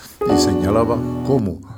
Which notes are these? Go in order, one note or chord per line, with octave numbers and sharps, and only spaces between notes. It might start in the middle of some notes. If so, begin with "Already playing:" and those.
G#4
E2 D4 F#4
E2
B2